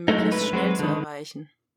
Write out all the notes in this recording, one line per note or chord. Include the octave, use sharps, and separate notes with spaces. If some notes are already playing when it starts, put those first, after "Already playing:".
F#3 G#3 A3 D#4
B4
F#3 G#3 C4 B4
D3 D#3